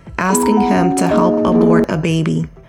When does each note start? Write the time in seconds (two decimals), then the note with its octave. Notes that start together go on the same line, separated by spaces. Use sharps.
0.29 B3 E4 G#4 B5
0.43 A#5
0.57 F#5
0.71 C#4 F#4
1.11 A#3 D#4 G#4 D#5
1.52 A#3 E4 G#4